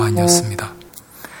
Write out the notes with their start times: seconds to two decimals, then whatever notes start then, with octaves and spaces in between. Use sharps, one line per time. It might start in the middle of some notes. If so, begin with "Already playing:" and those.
Already playing: F4
0.16 F3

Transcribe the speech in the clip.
아니었습니다.